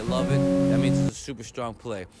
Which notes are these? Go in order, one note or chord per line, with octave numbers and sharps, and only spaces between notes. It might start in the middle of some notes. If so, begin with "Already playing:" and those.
F#3
C#4
C#3